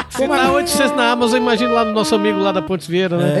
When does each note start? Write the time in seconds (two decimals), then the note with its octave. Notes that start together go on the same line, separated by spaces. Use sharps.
0.24 F4
0.72 D4
1.19 A4
1.60 D#5
1.97 D#4